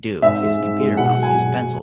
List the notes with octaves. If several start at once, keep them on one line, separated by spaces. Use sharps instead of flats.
G#2 E5
G#3
G#2
G#3
B2 F#5
F#3
G#5
B2
F#3